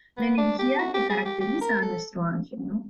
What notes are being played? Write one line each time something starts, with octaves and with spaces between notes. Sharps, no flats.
B3
D4
G4
F#4
G4
G#4
G4
G4
A#4
A4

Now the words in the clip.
la energía que caracteriza a nuestro ángel, ¿no?